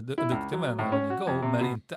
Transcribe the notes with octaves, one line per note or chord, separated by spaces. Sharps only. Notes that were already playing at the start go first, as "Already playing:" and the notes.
E4
C#2
F#3
A2
C#4
F#4
F2
C3
B2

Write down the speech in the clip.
du- duktig med den även i Go, men inte